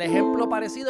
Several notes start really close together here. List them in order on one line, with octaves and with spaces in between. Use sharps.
E4 A4 C4 C5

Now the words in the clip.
ejemplo parecido